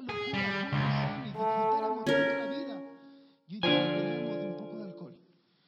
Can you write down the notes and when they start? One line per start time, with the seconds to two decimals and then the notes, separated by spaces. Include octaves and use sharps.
0.09 G#4
0.34 G3
0.73 C#2
1.36 A3
2.07 C#4 A#4
3.63 D3 F3 F4 D5 G#5